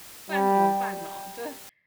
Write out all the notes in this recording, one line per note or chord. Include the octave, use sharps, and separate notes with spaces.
G3